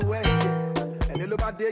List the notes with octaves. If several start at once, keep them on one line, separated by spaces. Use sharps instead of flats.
E3 A#4 F#5 G5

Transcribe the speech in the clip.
n wẹ̀ tiẹ̀. Ẹni ló bá dé